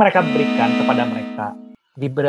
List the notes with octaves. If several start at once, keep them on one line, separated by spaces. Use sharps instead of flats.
A3 B3 D#4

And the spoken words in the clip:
mereka berikan kepada mereka? Di,